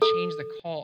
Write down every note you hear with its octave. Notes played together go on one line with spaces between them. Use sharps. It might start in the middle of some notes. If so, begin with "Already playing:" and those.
A4